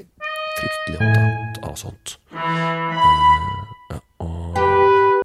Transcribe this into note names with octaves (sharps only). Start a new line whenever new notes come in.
D#5
A2 G#5
E3
B5
G4 B4